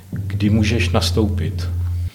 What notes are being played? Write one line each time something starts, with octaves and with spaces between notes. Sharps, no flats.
G2
F2
F2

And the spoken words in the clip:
kdy můžeš nastoupit.